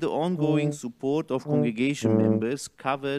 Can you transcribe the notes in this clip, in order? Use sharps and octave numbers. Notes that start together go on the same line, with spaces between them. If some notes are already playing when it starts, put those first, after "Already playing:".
D3
D3
A2